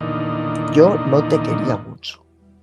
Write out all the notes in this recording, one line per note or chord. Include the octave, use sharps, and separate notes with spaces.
E2 A#2 D3 D#3 D#4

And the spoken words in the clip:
yo no te quería mucho,